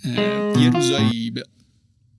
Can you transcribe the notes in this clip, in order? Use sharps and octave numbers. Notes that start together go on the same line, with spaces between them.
G#3
B2
F4
A2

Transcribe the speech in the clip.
یه روزایی به